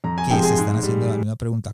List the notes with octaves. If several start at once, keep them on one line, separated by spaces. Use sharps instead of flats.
F2 A#5
G#5
C3 F3 G#3 G5
G#4 G#5
G#2
G3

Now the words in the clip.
que se están haciendo la misma pregunta.